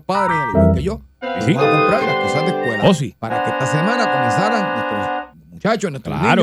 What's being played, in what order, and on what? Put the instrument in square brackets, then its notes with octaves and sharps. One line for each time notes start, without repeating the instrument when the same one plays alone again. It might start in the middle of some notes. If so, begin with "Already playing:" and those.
[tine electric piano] A#5 B5 E6 F#6
A#5 D6 G6 B6
F2 E3 F3 G3 A#4 E5
C#2
[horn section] B3 C4 F5 [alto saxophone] B4
[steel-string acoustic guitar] D#3 A4 F5 [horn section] G3 G4 C5 [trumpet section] A3 D#6
[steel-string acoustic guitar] D3 B3 [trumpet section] C6
[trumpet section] A#5
[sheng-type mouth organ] B3 D4 C5 F#5 G#5 A#5